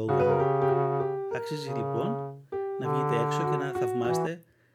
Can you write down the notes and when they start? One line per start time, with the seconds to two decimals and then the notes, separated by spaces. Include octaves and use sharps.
0.08 C#3 F#4
0.20 C#3 B4
0.29 A#4
0.40 G4
0.61 G4
0.69 F#4
1.00 G4
1.31 A#4
1.60 C#3
2.52 G4
2.82 D3
3.44 F#4
3.75 F#4
4.05 E3 F#4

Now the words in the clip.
ουρανό. Αξίζει λοιπόν να βγείτε έξω και να θαυμάστε